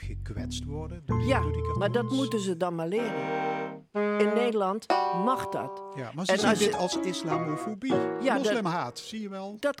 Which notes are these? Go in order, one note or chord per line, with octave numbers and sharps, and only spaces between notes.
F#1
D1 B3
D1 F2 A#2 G3 A4 C6
E2
B2 G#3
D#3 G3 A#3 C4
G#3
G3 F#4
A1 D3 G#4
D5 G#5
C#4 D#4 E4
B2 E4 F4 D#5 C#6 C7
E3 A#3 F#4 C#5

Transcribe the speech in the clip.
gekwetst worden door die, ja, door die cartoons. maar dat moeten ze dan maar leren. In Nederland mag dat. Ja, maar ze En zien als je- dit als islamofobie. Ja, dat- Moslimhaat, zie je wel. Dat